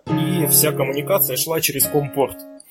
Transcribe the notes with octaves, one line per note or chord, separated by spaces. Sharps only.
C#3 F3 D#4 F4 G#4 A4
C#4 D#5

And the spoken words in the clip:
и вся коммуникация шла через компорт.